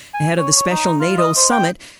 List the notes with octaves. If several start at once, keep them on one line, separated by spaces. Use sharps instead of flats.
G#5
C#5
C#5
D#4
F4
D#5
C5
G5